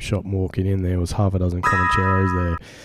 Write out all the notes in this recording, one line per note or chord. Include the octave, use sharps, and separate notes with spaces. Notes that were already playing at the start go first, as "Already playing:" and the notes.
B5 D#6 E6 G#6 A#6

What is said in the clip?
shop and walking in. There was half a dozen Comancheros there.